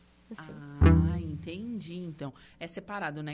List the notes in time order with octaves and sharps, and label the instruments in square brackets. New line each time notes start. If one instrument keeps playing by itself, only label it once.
[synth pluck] E2 G2 E3